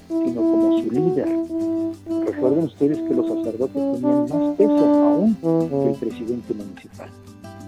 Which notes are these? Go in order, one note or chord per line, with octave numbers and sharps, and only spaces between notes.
E4
E4
F#4
E4
E4
E4
D4
E4
C#4
D4
D4
D4
E3
C#3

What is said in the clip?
sino como su líder. Recuerden ustedes que los sacerdotes tenían más peso aún que el presidente municipal.